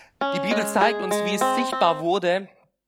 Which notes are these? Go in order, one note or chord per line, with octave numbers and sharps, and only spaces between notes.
C#4
G#3
G#4
G#3
C4
C4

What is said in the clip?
die Bibel zeigt uns, wie es sichtbar wurde